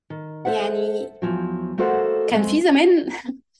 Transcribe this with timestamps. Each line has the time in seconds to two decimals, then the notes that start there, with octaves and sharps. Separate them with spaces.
0.10 D#3
0.45 A4 A#4 C5 E5 F#5
1.22 E2 F3 F#3
1.78 A3 A#3 F#4 A4 C5 F#5
2.31 G#3 A3 C4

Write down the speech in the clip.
يعني كان في زمان